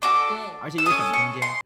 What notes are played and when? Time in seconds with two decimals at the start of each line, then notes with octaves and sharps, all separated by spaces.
0.02 D4 F#4 A4 D6
0.78 E6
0.86 C#4 F4 A4 D#6
1.13 C#6
1.42 C6